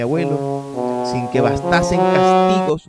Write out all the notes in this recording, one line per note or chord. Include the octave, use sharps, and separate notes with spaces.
C#3
B2
C#3
F3
F#3